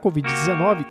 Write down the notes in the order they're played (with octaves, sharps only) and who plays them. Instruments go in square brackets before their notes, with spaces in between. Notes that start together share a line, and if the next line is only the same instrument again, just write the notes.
[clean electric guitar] A#3 F#4 G4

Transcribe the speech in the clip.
Covid-19